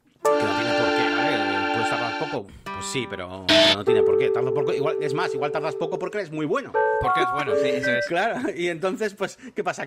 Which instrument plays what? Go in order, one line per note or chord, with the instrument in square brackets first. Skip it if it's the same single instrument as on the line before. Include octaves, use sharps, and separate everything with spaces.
[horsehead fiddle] D4 F4 [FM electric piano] A4 D5 [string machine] G5 A5 F6
[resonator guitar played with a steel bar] G3
[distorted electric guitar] G#2 A4 [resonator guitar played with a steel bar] D#4 E5
[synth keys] G4 A4
[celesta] A4 B4 C#5 A5 G6
F#5 C#6 F6
G#4 A4 D5
D5 G6 B6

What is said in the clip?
que no tiene por qué, ¿vale? ¿Puedes tardar poco? Pues sí, pero, pero no tiene por qué. Tardo poco, igual, es más, igual tardas poco porque eres muy bueno. Porque es bueno, sí, eso es. claro, y entonces, pues, ¿qué pasa?